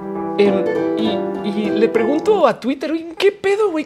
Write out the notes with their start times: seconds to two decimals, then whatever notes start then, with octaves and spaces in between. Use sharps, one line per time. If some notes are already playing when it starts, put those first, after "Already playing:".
Already playing: E3 G3
0.15 E3
0.45 B3 D4 F4
0.66 A4
0.75 E3 E4 G4
0.99 E4
1.05 G3 D4 F4
1.34 E3 D4 F4
1.64 B3 E4 G4
1.94 E3 F4 A4
2.24 G3